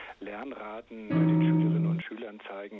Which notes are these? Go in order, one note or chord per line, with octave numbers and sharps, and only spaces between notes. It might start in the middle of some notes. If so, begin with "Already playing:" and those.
E3 F#3 C#4 D#4